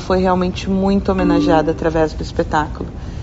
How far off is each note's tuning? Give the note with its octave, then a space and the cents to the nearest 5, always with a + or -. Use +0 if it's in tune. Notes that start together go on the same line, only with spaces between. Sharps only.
D4 +0 G4 +0 C5 +10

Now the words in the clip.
foi realmente muito homenageada através do espetáculo.